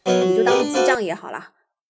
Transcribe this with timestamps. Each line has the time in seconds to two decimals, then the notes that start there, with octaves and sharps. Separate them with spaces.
0.06 F#3 B3 D#4 A#4 C#5
0.21 F#3
0.47 B3 D#4 G4 G#4 A#4 B4
0.59 D4
0.74 F#4 A4 B4 C5 D5 F5